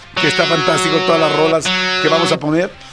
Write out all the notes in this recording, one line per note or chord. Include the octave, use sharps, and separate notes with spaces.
F#3
F#3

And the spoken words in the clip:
que está fantástico, todas las rolas que vamos a poner.